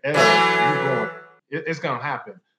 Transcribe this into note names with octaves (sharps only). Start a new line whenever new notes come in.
E3 F#3 A3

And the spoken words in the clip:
L, you going, it, it's gonna happen.